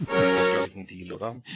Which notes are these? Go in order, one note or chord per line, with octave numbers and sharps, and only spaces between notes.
F#3 C#4 A#4 C#5